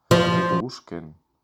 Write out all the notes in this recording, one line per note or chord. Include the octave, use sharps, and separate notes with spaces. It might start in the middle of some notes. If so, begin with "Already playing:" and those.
F3